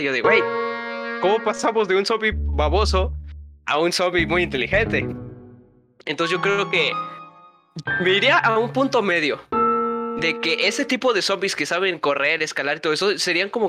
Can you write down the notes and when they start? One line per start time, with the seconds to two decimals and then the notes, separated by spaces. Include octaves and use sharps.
0.24 A#3 A#4 C#5
2.32 D2
4.19 C#2
4.73 F#1
4.86 G#2
5.02 B2
6.22 C#6
6.34 E3 F3 G3
6.74 C4 D4 F4
6.91 G#4 D#6
7.87 C#3 G6 A6
9.52 A#3 A5 E6